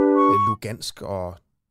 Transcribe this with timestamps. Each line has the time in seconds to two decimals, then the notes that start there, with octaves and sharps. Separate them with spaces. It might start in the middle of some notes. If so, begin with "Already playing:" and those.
Already playing: D4 G4 B4
0.16 C#6